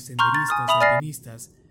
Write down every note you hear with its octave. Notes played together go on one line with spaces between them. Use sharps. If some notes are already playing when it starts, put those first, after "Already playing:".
A#5 C6 C#6 F6 G6
A6
G#5 D#6 F6
E5 B5 D#6 F7
D5 G#5 F6 A6 A#6 C7